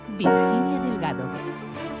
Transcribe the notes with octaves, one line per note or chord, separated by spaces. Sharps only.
F#3 C#4 F#4 A#4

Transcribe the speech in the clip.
Virginia Delgado.